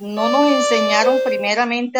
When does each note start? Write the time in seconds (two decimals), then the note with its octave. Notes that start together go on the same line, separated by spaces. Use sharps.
0.19 D5
1.03 C5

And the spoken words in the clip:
no nos enseñaron primeramente